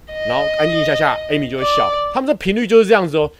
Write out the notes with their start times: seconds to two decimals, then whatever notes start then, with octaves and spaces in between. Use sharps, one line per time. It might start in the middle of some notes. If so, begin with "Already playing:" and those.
0.13 D#5
1.60 D5